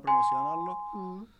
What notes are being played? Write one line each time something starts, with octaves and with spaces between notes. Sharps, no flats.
G#5 C6